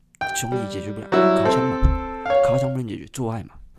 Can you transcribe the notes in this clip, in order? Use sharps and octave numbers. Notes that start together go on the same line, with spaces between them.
G5
G3
F#3 G3 E4
C4 A4
C#5 F5